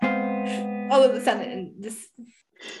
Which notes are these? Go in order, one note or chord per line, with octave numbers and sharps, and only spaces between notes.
G#3 B3 C4 C5 F5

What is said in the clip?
Although the Senate and this,